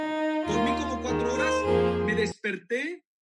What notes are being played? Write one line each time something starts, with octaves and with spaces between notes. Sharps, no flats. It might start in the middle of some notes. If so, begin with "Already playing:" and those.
Already playing: D#4
D#2 D#3 A#3 F4
D#2 D#3 G#3
C5
F2 F3 A#3 G#4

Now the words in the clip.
Dormí como cuatro horas, me desperté